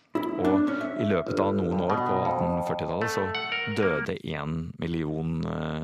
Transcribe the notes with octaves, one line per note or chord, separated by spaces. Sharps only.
E4
D4
C#4
E5
G1
G2
B2
F2
A3
F#5
A#4
A#3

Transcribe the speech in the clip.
Og i løpet av noen år på 1840-tallet så døde én million